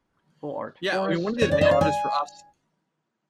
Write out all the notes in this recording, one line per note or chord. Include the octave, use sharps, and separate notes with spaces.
C#5
D5
D#5
F5
G#5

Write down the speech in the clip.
Full art. Yeah, I mean, one of the Forest, and then our- advantages for us,